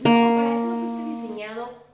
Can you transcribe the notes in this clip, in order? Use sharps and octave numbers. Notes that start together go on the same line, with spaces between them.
A#3